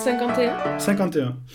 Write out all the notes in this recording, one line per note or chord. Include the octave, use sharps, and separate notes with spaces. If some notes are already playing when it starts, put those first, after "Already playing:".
Already playing: A3
F#5
B1 E5
F#5
D5
D3 E5